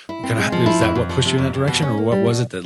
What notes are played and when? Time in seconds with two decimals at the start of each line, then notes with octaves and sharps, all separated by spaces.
0.09 E4
0.23 C4
0.38 G#3
0.52 F3
0.66 E4
0.81 F2
0.95 F2
1.09 F3
1.25 C3
1.38 F2
1.54 F2
1.68 B2
1.82 C#4
1.98 A#3
2.12 G3
2.26 B2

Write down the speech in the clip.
Kind of was that what pushed you in that direction, or what was it that